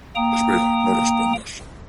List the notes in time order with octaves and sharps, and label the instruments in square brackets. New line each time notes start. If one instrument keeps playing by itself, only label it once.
[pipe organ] A#3 G5 A#5 D#6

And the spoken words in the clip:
Espera, no respondas.